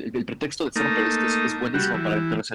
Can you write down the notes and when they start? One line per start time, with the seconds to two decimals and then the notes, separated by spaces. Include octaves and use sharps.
0.76 A3 A#3 D#4
1.74 G3 F#4
1.94 E3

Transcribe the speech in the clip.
el, pretexto de ser un periodista es, buenísimo para enterarse